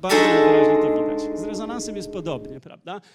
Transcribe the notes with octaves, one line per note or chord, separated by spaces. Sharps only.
G#3 D4 D#4 F#4 A4 E5